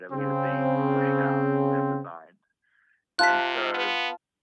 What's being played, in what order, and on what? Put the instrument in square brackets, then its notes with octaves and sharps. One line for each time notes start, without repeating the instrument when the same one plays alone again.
[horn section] C#3 C4
[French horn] C3 [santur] F4 A5 [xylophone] F#6 B6
[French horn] B3